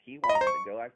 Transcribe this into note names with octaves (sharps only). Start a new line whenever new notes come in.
B5
D#5
A#5
C5
C#6